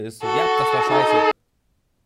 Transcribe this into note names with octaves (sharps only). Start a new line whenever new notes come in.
F#4 A4
D#4 A4